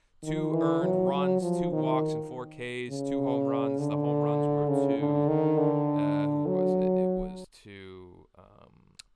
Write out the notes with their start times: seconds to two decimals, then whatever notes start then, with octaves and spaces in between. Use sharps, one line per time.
0.24 D#3
0.53 E3
0.83 F#3
1.12 F#3
1.42 F3
1.72 D#3
2.90 C#3
3.79 D3
4.69 C#3
4.98 D3
5.28 D#3
5.58 D3
6.47 F#3